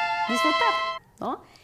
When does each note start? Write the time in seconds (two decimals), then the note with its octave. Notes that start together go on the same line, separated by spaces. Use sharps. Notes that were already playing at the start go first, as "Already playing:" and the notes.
Already playing: F5 A5
0.29 E5 C6